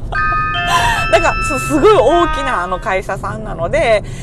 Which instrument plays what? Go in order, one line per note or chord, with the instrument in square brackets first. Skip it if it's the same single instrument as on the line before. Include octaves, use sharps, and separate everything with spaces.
[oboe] D#6 [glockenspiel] G6 A6
[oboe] F5 [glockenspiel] A6 E7 G7
[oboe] E6
D#4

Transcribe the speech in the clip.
だからす、すごい大きなあの会社さんなので、